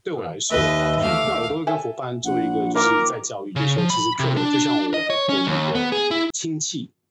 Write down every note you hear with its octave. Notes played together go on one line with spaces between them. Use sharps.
D#2 B4 D#5 E5
A3 F5 D6
A4 E5 G#5
A#1 F#5
D#3 A#3 F4 A#4 D6
C#3
F3
B5
C3
D4
D#5
C#5
C#4
D#2
B3
G#4
E4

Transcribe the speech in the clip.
对我来说，哦，嗯，那我都会跟伙伴做一个，就是在教育，就是说，其实客人就像我们我们的亲戚。